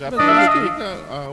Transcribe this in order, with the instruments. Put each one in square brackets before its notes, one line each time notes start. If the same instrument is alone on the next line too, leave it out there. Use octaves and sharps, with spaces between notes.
[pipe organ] D4 D5 [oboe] D#5
[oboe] E5
F5
D#5